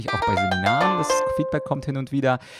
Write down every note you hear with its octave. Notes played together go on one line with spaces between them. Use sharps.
G4
A#4
F5
G5
F5
D3 F3 D4 D5
C5